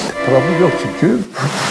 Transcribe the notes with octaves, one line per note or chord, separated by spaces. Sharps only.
C#4 D4 E4 F4 B4 D5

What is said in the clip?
Paramız yok çünkü.